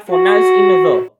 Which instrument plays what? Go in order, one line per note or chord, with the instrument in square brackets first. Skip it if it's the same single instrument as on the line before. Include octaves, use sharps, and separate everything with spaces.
[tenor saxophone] F#4